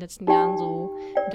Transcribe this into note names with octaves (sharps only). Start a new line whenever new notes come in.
D#4 G4 D5 G5
D5 G5